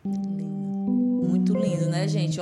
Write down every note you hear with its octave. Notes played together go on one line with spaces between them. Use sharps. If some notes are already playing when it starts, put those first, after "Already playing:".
G3
B3
F#3
C5
D#3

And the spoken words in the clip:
Lindo. Muito lindo, né, gente?